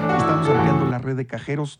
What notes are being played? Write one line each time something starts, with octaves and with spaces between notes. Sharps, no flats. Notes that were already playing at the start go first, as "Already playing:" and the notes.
Already playing: A2 E3 A3 D4
F#4
E4
A4
A2 E3 A3 F#4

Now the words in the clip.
Estamos ampliando la red de cajeros.